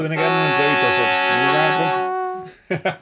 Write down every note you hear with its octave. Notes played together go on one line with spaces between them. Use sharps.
F#3 C#4 F#4 A5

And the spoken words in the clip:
tiene que dar una entrevista a hacer. Viene para acá pronto.